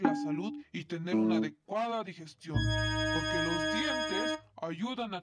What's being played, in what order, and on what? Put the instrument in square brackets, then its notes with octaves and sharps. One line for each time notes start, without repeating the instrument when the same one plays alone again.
[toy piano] D4
[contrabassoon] A2
[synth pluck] A#1 A2 [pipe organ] D#4 G#6